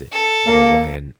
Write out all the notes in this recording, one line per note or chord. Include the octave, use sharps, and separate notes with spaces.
A4
A#3